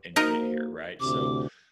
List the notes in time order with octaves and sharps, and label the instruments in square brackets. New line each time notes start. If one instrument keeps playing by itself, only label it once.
[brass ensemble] A#3 F#4 C5 [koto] D#4 A#4 D#5
[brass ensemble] D2 A2 C3 [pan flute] D6